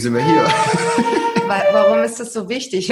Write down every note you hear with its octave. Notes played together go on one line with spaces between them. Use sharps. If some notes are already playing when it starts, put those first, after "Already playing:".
A4
A#4
D5